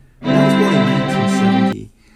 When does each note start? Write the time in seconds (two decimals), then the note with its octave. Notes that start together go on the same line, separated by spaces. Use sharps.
0.24 D3 G3 C4 E4
1.06 G3 C4 G4